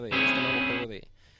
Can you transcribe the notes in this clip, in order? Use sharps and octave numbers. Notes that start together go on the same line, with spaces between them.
C4 C#4 E4 G#4